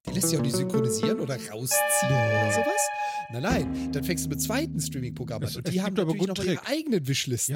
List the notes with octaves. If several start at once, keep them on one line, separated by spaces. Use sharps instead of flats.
B1
E3
A#2
F#3
A3
A3
D5 G#5
D#2 C4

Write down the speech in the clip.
Die lässt sich auch nicht synchronisieren oder rausziehen oder Nein. sowas. Nein, nein. Dann fängst du mit zweiten Streaming-Programmen Es- an. Und die haben aber natürlich noch ihre eigenen Wishlisten.